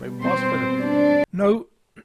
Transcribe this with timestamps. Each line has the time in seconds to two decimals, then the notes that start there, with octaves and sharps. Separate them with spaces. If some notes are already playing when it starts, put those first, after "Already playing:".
Already playing: B2 G3
0.22 C4 C5
0.80 D4 D5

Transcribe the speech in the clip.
Bybel plaasvind. Nou